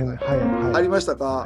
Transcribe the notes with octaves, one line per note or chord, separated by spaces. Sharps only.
C#5
C4
A#3
F4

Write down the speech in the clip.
この辺。はいはい。ありましたか？